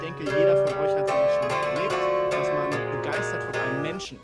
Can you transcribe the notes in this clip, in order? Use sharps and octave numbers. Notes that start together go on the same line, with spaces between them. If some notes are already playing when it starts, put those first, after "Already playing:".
Already playing: C#3 F#4
C#3 E3 G3 G4
C#3 E3 G3
D3 F3 A3 G4
G#4
D3 F3 A3 G4
F#4
F4
D3 F3 A3 F#4
D3 F3 A3
A#2 F3 G#3
A#2 F3 G#3
A#2 F3 G#3 G4